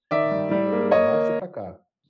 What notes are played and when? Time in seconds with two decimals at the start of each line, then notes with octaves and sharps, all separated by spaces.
0.11 D#3 D5 E5
0.31 G3
0.51 G3
0.72 A#3
0.91 A#3 C#5 D#5
1.12 A#3